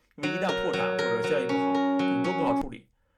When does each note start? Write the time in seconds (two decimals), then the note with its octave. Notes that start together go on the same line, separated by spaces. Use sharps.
0.23 F#3
0.49 A#4
0.73 F#3
0.99 A#4
1.24 F#3
1.49 C#4
1.74 A#4
1.99 F#3
2.24 C#4